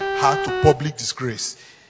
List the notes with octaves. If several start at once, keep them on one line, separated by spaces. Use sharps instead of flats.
G4
F#4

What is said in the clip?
her to public disgrace.